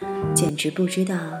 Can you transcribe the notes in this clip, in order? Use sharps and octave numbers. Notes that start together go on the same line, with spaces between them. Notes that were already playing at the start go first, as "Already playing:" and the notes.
G3 G4
D#2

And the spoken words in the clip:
简直不知道